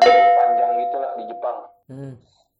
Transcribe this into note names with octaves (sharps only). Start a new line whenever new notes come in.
B4 F5